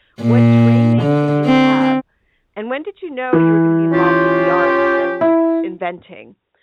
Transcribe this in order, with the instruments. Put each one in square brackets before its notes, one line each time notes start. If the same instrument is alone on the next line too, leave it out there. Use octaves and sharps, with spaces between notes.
[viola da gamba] A#2
D3
C4
[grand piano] E3
[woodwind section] C#4 F4 G4
[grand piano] E4